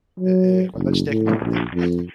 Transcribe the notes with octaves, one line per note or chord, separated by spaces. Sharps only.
F#3
F#1
A2
A#1
F2